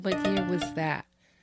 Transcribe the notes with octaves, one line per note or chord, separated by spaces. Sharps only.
D4 D#5
D#5
F5
F5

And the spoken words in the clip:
What year was that?